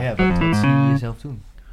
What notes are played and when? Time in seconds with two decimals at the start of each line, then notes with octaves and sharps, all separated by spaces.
0.19 F#3
0.30 F2
0.41 E3
0.52 G#2
0.64 C#3